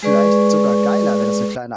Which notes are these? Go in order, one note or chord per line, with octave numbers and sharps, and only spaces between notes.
G#3 G#4 B4 D5 C#6